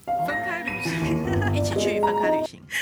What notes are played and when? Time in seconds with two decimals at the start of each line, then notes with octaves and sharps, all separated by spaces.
0.08 F5
0.30 A#6
0.68 D#7
0.85 E3
1.01 D#2
1.25 G1
1.55 D5
1.76 G#3
2.03 A#5
2.23 D#4